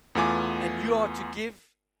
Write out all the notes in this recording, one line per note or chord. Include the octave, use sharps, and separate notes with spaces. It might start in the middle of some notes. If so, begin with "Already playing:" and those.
E2 A3 B3 F4 G#5 D6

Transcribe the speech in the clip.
and you are to give